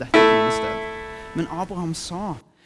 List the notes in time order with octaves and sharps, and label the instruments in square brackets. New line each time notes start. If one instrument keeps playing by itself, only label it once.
[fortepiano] A3 E4